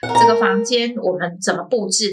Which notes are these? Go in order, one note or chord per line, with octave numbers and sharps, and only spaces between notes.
F#5
A#4
A#5
A#4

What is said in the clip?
这个房间我们怎么布置？